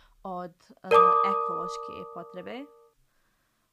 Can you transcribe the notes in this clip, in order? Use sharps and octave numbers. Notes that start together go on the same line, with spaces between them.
A#4 D5 A5 D6 D#6